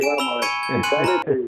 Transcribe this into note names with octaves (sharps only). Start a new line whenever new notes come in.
G#5 D7 E7
B5 E6 G7
G#5 B5 C#6 G#6 C#7 D#7
G#6
G#5 C6 F#6 C#7 D#7 F#7
A#5 B5 F6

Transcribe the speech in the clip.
Sí, vamos a ver. Si sale,